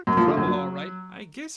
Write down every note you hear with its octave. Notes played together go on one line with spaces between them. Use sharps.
F#2
F3
D3
F#2
F#3